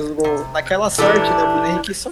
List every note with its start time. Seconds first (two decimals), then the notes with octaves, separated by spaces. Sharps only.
0.24 C3
0.98 A#2 E3 D4 G4 A4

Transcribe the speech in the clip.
o gol naquela sorte, né? O Bruno Henrique só